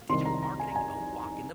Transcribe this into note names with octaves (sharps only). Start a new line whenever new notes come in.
C2 C3 D#3 C6
A#5
A#5
G#5
A#5
G#5